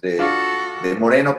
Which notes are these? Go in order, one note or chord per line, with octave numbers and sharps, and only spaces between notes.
D4 F4 F#4 A4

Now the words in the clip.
de, Moreno,